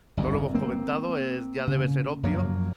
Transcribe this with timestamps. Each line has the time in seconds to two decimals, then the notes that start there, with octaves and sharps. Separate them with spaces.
0.17 G1 C2 F#2
0.55 A#3 C4
1.67 C#3
2.23 F#2 F3 F#3 A#3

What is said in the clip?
No lo hemos comentado, es, ya debe ser obvio,